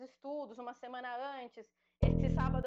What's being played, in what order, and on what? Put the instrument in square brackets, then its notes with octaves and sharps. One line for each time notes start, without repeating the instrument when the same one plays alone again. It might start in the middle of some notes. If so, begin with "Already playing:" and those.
[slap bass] E1